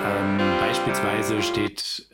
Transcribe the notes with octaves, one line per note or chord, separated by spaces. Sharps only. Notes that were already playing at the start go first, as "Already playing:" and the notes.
Already playing: F2 C3 G3 D4
G2 G3 C4 F4
D2 C3 G3
A2 G3 F4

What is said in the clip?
ähm, beispielsweise steht